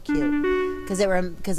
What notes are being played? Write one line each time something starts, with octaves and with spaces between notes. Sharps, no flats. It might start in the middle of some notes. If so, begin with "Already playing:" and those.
D4
D4
D4
F#4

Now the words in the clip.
cute because it were because